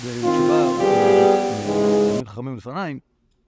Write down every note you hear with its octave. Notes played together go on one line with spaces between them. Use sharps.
D#3 C4 F4
F#2 F3 G3 B3 G4 G#4
G#2 C#3 E3 G#3